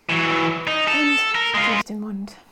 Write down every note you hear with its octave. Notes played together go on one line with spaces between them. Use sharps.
E3 F#3
D#4
A4
A#4
G#3 F4